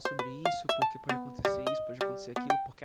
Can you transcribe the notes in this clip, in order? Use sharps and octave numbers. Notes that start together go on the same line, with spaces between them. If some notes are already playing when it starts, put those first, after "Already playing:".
C5
B4
F5
E5
A5
B3
G3
D#5
G3
B3
G5